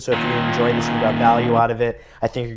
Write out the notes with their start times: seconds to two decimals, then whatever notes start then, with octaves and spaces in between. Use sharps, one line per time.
0.12 D#2 A#2